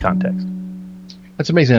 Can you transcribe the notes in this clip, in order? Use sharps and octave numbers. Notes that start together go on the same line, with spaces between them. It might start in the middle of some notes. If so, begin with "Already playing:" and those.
F#3 D4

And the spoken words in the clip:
context. That's amazing.